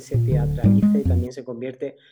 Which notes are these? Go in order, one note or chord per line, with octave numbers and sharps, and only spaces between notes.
A#2
D1 D3
G#2 G3
G#3
F2